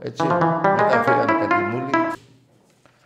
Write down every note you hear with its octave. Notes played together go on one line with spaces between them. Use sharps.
E3
F3
E3
G3
G#3
A#3
C#4
E4
F4
E4